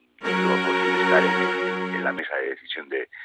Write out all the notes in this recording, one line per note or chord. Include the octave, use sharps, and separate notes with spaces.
F#3 C#4 F#4 A#4